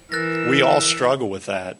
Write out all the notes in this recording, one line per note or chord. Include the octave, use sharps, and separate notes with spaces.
E3 A#4 E6 F#6 A6 A#6